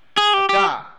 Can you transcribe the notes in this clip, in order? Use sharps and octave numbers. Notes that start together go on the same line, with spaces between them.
G#4
G4
G4